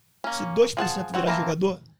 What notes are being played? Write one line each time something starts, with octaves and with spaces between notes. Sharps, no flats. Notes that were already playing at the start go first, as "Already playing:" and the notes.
A#3 C#4
F3 G#4 F#5 A5
C4 F#4 C#5
E3 A#3 C4 A5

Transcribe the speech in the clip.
se 2% virar jogador,